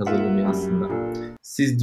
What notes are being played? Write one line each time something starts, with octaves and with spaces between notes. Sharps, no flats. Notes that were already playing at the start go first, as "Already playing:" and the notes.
A#3 F4 E5 F#5
F#2 G3
A#2 D4 A4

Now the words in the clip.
hazırlanıyor aslında. Siz